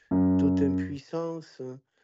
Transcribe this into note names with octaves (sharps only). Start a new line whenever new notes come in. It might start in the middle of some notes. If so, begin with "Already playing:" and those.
F#2